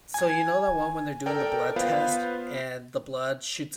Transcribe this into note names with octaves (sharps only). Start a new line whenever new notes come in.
G#5 G#6
A4 A#4 D5 G5
B3 F4 B4 C5 F5